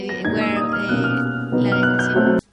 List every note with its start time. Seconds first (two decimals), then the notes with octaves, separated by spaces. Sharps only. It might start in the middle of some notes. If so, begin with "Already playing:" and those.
Already playing: F#3 B3
0.09 A#6
0.25 A#2 G3 A#3 D#4 G#6
0.41 E6
0.57 D#6
0.73 F6
0.88 B2 G3 A#3 C#4 F#6
1.04 F6
1.52 B2 F#3 B3 D#4
1.72 F6
1.83 F#6
1.99 G6
2.15 F#3 A3 C4